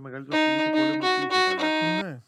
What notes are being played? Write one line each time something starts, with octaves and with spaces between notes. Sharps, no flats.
D#4
D#4
F#4
F#4
D#4